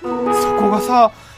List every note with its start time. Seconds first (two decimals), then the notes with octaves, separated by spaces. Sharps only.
0.04 B3
0.11 A#4
0.19 B3
0.26 G#4